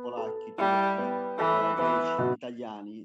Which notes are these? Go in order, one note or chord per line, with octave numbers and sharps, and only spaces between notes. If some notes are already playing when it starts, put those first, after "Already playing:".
Already playing: B3
A4
G3 E4
B3
E3 A4
E3 B3
B2